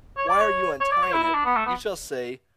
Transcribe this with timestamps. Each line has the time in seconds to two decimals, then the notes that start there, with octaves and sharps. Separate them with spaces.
0.17 C#5
0.29 D5
0.40 C#5
0.81 C#5
0.92 D5
1.02 C#5
1.13 E4
1.23 E4
1.34 D4
1.45 B3
1.56 A3
1.66 B3